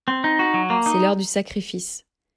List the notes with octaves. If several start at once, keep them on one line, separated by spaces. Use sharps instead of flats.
C4
D#4
F#4
F#3
A#3
D#4